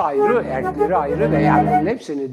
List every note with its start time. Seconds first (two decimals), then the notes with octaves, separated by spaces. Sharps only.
0.16 D2 D3 F3 G#4
0.62 F#4
0.77 G#4
0.93 A#4
1.08 D#2 D#3 G#3 D#4 B4
1.20 D5
1.31 F5
1.43 F#5
1.55 F#5
1.66 F5
1.70 F#5